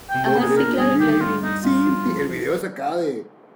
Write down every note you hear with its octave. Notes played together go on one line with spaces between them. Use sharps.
C3 G5
G5
A#3
G#4
D4 A#4
G2 G#4
D3 G4
G4
G2 F4
G2 D#4
G2 F4
F3
F3
F3